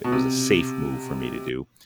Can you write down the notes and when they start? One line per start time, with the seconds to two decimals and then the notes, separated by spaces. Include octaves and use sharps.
0.04 B2
0.12 C3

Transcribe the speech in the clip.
It was a safe move for me to do.